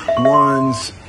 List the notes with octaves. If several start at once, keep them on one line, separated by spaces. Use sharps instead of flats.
E5
C#6
E5
C6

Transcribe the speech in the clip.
one's